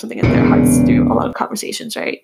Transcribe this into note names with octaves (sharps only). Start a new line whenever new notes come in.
E1 E2 A#2 C#3